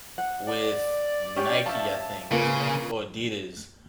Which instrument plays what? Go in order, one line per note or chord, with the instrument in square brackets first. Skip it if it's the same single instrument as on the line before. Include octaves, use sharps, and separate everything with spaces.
[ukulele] F#5
[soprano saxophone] D5
[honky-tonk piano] C#4 G4 [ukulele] C#5
[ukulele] E5 F5 [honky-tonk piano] A5
[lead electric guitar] C#3 [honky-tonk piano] A#3 B4 [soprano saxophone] F4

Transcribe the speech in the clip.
with Nike, I think. Was it Nike or Adidas